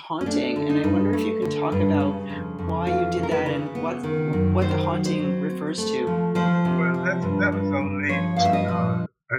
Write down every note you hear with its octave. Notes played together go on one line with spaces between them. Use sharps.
C#4
A3 D4
D3
D#4
G2
A3
D3
G2
C#3
F2
F2
E3 F4
C#3
A#4
B4
C#3
B3
D#3
F#2
D#3 C5
F#3
C5
F#3
C4
A3
F3
F3 C5
C3
F3
G2
G2
G2
F3 C#5
G2 F5
E5
D#5
F3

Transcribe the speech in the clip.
haunting, and I wonder if you can talk about why you did that and what what the haunting refers to. Well, that that was a late uh,